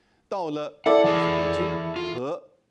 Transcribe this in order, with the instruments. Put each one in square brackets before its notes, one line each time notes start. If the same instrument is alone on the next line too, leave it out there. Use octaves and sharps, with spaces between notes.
[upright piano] E4 A4 D5 [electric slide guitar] F#5
[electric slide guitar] E3 G#4
F4